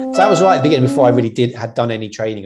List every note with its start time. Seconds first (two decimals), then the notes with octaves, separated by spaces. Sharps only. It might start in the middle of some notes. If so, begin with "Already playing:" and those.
Already playing: C4
0.15 E5
0.48 C4
0.81 C#4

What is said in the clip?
So that was right at the beginning before I really did had done any training